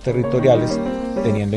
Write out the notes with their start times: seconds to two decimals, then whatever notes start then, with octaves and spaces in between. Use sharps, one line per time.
0.08 C#3
0.23 A#3 C#5
0.39 D#3
0.54 G3 D#4
0.69 A#3 C#4
0.86 A#3 C4
1.01 A#3
1.16 G3 C#4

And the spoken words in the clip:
territoriales, teniendo